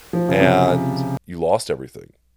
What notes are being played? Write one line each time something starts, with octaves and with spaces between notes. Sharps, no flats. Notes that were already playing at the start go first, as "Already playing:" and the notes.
F3
C#3
C3
C3